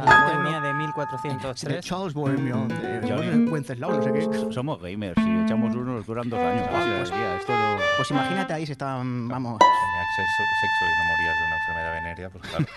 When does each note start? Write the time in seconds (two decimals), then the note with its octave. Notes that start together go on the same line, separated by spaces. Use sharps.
0.07 A5 D#6 G#6
2.26 C#3
2.37 D#3
2.53 A2
2.70 E3
2.83 F#4
3.03 B3
3.18 D#5
3.32 A#3
3.47 B4
3.88 A3 G#4 C5
5.17 A3
6.34 B3
6.72 F4
7.11 G4
7.47 G#4
7.79 D5
8.12 C4
9.61 A5 B5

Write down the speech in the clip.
En la bohemia de, de 1400. 1803. Charles Bohemian, de Wenceslao, no sé qué. Somos gamers y echamos uno, nos duran dos años, casi wow, pues, pues, imagínate ahí, si estaban, vamos. Tenía sexo, y no morías de una enfermedad venérea, pues claro.